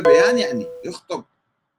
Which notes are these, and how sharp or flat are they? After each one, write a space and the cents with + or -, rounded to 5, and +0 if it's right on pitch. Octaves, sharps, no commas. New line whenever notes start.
B4 +0 E5 +15 C6 -35